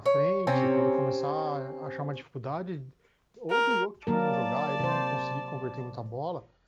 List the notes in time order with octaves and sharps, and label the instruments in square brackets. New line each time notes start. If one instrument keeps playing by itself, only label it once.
[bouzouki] C#5
C3 C4 C#4 A#5
[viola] A#4
[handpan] F#3 A#3 A#4 [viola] D5 A5
[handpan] C3 C5